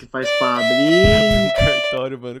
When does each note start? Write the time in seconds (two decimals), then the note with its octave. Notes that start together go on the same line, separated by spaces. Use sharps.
0.23 D5
0.57 E5
0.90 E5
1.56 D5